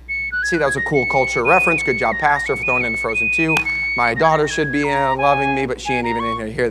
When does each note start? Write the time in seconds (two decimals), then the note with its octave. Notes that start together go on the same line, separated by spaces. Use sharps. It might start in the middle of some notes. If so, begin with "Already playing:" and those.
0.09 C#7
0.32 F#6
0.43 G#6
0.54 F#6
0.66 G#6
0.77 A#6
0.94 C#7
1.45 D#7
1.78 C#7
2.12 A#6
2.23 G#6
2.36 A#6
2.46 C#7
2.63 D#7
2.81 C#7
3.08 C#7
3.14 D#7
3.48 D#7
3.65 C#7
4.16 A#6
4.23 G#6
4.31 A#6
4.42 A#6
4.50 G#6
4.84 A#5
5.18 G#5
5.85 G#5
6.03 A#5
6.20 C#6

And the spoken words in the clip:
See, that was a cool culture reference. Good job, Pastor, for throwing in Frozen 2. My daughter should be in loving me, but she ain't even in here to hear